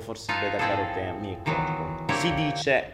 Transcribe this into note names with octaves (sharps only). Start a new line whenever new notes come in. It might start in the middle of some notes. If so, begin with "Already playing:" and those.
D#4 F4 A4 B4 E5 F5
A2 F3 C4 E4 G#4 A4
D#3 E3 F#3 B3
D3 A#3 C4 E4 G4 C#5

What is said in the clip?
forse il beta carotene, mi ricordo comunque. Si dice